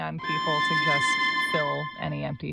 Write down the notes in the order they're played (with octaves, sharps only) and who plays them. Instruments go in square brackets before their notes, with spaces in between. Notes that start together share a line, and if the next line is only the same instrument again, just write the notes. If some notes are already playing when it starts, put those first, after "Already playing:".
[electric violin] C6 A6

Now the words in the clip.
on people to just fill any empty